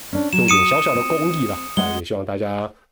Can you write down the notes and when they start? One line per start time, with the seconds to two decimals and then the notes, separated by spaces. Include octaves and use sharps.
0.13 C#4 D4
0.33 F#3 E7
0.48 D#6 C#7 D#7
0.95 C4
1.77 G#3 F#5 G7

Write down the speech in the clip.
做点小小的公益了啊，也希望大家。